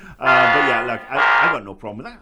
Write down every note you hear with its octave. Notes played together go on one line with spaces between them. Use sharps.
F2 B3 F4
B1 C3 D#3 G#3 A#4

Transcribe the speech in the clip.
Uh, but yeah, look, I, I got no problem with that.